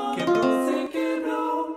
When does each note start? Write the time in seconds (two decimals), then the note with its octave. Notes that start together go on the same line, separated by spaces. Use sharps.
0.19 D#5
0.27 F4
0.35 D#5
0.42 C4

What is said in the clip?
quebró. Se quebró.